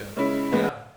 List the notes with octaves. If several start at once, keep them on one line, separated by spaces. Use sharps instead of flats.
C#3 G#3 C#4 E4
A2 E3 G#3 B3